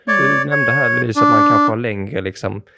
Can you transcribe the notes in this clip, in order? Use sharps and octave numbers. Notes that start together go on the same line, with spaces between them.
C#5 D5
C#5
D4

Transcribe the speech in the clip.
Mm. Du nämnde här Louise att man kanske har längre liksom,